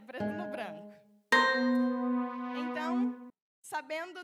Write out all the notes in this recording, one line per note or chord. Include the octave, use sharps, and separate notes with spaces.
G#3
B3 C5 A#6